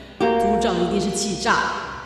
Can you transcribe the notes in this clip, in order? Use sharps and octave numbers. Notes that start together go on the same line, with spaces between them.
A#3 F#4 G4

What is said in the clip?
组长一定是气炸。